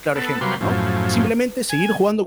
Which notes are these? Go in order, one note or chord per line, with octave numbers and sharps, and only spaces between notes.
B3 A4
C3 F#3 G3 A#3 B4 C6
F#2 A2 F3
G#5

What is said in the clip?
claro ejemplo, ¿no? Simplemente seguir jugando